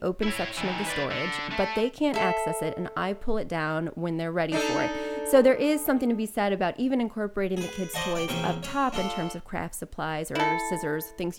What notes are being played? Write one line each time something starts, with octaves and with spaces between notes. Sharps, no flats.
E4 C#5
D#3 E3
B4 D5
D3
A3
A4 E5
D4 D#4 A4
G#4 B4
C5 D5 D#5 F#5 A5 C#6
D5 G5
A#1 E2 C#4 G5 C#6
C#4 C#5
D4 F4 A4
E4 A4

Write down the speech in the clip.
open section of the storage, but they can't access it and I pull it down when they're ready for it. So there is something to be said about even incorporating the kids' toys up top in terms of craft supplies or scissors, things